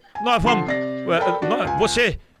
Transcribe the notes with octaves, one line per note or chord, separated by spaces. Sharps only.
G#5
D3 F3 F#5 C6 C7
C3 D5 A#6
A4 A#4 D5 G5 B5
D4 F#4
C#2 G#5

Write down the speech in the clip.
nós vamos. é, nós- você,